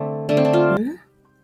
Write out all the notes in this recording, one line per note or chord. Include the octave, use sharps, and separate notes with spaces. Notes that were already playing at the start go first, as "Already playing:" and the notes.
Already playing: D3 A3 C4 D4
D3 A3 D4
C4
D4
F4